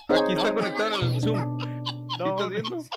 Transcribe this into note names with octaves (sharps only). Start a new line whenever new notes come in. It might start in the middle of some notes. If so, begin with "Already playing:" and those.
C4 D#4 G#4 C5 C#5
B2
D4